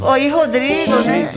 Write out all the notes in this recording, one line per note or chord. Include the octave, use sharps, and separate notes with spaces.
C4 D5
D#4 D5
G4 C#5 D#5
A3 C4 D#4 E4 C5 C#5
F5